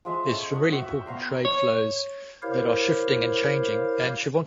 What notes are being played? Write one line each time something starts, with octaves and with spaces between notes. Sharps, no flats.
F3 G#3 E5
A3 C#4
F#5 G#5 D#6
F#4 E5
G5
B3 F5 A#5 C6
C#5
E4 G4 A#4 C5 C#5 F5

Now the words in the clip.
there's some really important trade flows that are shifting and changing. And Siobhan,